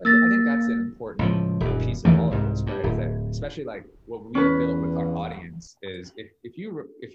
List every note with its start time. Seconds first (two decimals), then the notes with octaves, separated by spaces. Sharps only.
0.05 A#3 E6 A6 A#6
1.19 C#2 A2 F3
1.61 D#1 F#2
2.05 D#2 D#3 E3 A3
2.31 C2 G#2
2.67 G2
2.84 D1
4.35 E2 C#4 B4